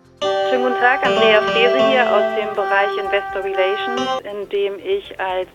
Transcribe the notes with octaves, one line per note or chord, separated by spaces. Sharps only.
D4 G4
G4
G3
A3 G4
G3
E5
A3
G4
G4
G4
G4
C4 C5